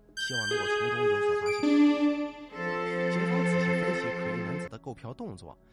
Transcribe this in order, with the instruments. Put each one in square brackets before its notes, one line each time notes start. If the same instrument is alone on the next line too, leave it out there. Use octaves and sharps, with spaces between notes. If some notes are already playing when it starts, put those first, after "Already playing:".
[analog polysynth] G6
G#4
D7
D4
[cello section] F3 C4 A4 C5